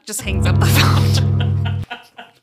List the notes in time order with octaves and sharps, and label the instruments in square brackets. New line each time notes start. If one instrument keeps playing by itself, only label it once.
[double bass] C#2 G2